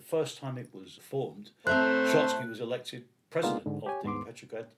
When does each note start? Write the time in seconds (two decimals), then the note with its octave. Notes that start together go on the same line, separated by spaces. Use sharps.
1.67 A2 A3 C4 C5 E5 A#5 F#6
3.43 G#3 A#3 B3 D4 D#4 F4
3.66 G#2 D3
3.86 G4 C#5 G#5
4.04 D#2 G#2 B3 C6 D6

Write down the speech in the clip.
first time it was formed, Trotsky was elected president of the Petrograd